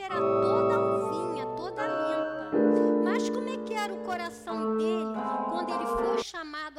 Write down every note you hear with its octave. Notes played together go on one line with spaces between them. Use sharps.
A2 C3 G3 C#6 D#6 E6
B2 A4
C#3 D#4 C#5 E6 F#6 G6
A3 D4 F4 G#4 A#4 B4
A3 E5
G#3 B3 C4
A#3 C5
C3 A4